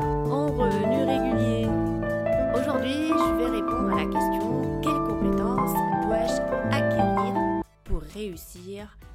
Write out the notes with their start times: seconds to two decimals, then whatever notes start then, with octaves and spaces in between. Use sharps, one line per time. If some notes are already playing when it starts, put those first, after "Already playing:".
Already playing: D3 A5
0.26 D3
0.60 G3 A5
0.84 E5
0.96 E4
1.08 G5
1.31 A2 D5
1.68 E3
2.03 E3 D5
2.26 E5
2.38 C4
2.49 D5
2.74 C4 C5
3.09 E4 D6
3.21 C6
3.45 C4 E6
3.68 D6
3.80 G3
3.92 C6
4.15 E4 A5
4.50 D3
4.86 E4 D6
5.21 G3
5.57 E3 C6
5.75 A5
5.92 E3 G5
6.11 E5
6.28 C4 D5
6.52 C5
6.63 A2
6.76 D5
6.99 G3 G5
7.17 C6
7.35 E4 A5